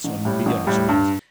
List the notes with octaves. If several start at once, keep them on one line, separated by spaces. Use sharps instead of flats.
A1
A2 G3
A1
A2 G3
G2